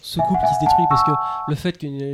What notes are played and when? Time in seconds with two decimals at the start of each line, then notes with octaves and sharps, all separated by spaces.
0.19 E5 G#5
0.34 F#5
0.43 E5 G#5
0.66 F#5 A5
0.91 C#6 E6